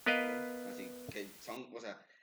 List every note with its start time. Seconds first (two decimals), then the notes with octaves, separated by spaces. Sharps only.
0.06 B3 A#4 B4 D#5 F5